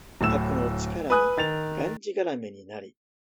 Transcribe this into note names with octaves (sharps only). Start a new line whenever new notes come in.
D1 A2 E6 E7
B4 G#5 D#6 F#6
D#3 A6 F7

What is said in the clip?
悪の力にがんじがらめになり、